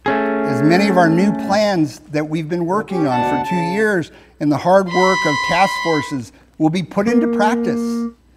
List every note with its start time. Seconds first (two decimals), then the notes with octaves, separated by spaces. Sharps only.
0.06 A3 C#4 G#4
2.66 A#2 D3
2.90 C#4 G4
3.11 D2 B2 D4 F#5 A5
3.42 C#3 A5
4.89 B5 C6
7.07 A#3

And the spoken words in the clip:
As many of our new plans that we've been working on for two years and the hard work of task forces will be put into practice.